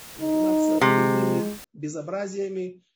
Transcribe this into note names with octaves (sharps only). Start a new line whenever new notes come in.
D#4
C3 G#3